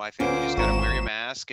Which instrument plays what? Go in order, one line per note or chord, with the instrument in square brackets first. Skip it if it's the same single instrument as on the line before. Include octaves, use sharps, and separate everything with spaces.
[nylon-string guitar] D2 F4 [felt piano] C#4 B4 D7 [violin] C5 D6
[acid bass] G#1 [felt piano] C5 A#5 C#6 [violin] E7